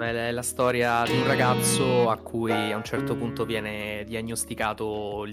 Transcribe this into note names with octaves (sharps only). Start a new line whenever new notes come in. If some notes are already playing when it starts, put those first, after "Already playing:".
B2 D#3 F#3 G#3 A3 B3 A#4
A#4 D5 F5 F#5 G#5
C#3